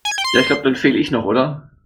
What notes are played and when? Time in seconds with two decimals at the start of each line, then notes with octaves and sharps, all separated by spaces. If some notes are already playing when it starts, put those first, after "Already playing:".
0.05 G#5
0.11 G#6
0.18 G5
0.24 C6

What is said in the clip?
Ja, ich glaube, dann fehle ich noch, oder?